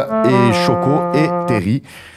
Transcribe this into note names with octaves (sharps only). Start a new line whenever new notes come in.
A3
G3
F3